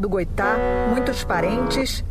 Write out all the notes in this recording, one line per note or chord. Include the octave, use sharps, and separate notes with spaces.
B2 F#3 B3
E2 C#3 E3 A#3